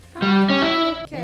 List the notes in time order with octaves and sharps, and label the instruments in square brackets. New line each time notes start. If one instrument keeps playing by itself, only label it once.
[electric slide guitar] G3
C#4
E4